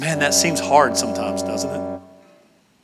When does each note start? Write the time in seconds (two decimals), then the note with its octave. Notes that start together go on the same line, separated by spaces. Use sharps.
0.09 F#2 G3